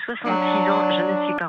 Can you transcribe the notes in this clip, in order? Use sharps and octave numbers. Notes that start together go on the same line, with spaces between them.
F#3 D4